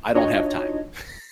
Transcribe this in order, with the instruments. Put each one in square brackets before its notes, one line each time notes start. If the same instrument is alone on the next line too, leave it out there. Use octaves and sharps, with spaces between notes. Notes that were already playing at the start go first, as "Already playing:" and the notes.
[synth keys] D4 D#4 F4 F#4 C#5 D#5